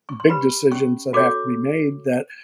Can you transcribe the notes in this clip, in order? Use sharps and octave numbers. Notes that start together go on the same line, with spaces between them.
C#6
C6
G4 B4 B5
C#4 C#6
F#4 A4 C#5 D6